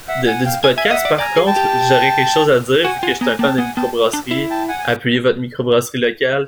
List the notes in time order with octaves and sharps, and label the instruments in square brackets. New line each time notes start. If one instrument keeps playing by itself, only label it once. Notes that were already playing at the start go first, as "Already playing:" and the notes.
[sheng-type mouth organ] E5 F#5
F#5 G#5
F5 G5
[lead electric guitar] G#5
[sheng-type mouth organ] E5 [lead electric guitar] G#5
[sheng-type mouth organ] F5
[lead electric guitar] D#5 [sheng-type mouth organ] E5 F#5
[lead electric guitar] D5
[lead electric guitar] D5 [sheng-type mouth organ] G#5 A#5
[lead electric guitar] G#4
[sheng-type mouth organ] G5 A5
[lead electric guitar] G4
[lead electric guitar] F#4 [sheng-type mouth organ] F#5 G#5
[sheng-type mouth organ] G5
[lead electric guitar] F4 [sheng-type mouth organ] F#5 G#5
[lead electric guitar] B3 [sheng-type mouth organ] G#5 A#5
[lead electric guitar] A#3 [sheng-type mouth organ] G5 A5
[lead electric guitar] B3 [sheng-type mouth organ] F#5 G#5
[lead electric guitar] B3 [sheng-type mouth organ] G5 A5
[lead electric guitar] D4
E4
[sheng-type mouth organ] G5 A5
F#5 G#5
G#5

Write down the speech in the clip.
de, du podcast. Par contre, j'aurais quelque chose à dire, vu que je suis un fan de microbrasserie. Appuyez votre microbrasserie locale.